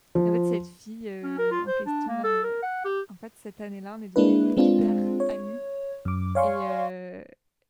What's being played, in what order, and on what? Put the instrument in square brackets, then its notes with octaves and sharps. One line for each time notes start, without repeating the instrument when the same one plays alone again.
[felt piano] F3
[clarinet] C#4
A#4
F4
C5
D4
A#3
A4
A#4
F#5
G4
[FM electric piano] G#3 A#3 D4 E4 B4
G#3 C4 D4 F4
C#5
F#2 D6
C#5 D5 F5 G#5 C6 C#6